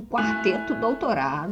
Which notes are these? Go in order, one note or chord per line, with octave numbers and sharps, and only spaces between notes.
A3 E4 G#5 F#6 F7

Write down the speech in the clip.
quarteto doutorado.